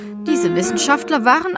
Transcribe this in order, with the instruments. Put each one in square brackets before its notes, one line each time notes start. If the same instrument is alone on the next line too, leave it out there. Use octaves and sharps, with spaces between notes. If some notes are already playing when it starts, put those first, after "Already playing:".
Already playing: [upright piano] G#3
[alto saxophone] F4
[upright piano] A#3 [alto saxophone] F#4
[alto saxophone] F4
D#4